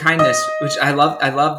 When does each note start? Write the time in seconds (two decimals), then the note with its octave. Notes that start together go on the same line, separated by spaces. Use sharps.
0.19 D#5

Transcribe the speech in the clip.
kindness, which I love. I love